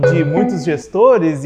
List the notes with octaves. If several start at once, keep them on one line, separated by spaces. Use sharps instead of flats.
C#3 B4
B3